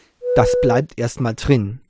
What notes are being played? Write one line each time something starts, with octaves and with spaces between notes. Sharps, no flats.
B4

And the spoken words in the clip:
das bleibt erstmal drin.